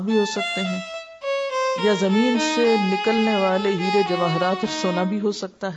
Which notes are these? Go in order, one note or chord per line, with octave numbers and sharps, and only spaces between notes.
A5
F5
E5
C#5
C5
A#4
A4
D#4
G#4
A4
G#4
F#4
D#4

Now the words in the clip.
بھی ہو سکتے ہیں۔ یا زمین سے نکلنے والے ہیرے جواہرات اور سونا بھی ہو سکتا